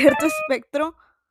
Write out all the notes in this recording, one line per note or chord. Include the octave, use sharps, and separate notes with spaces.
D5
A5
E5
D#5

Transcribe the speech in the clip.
cierto espectro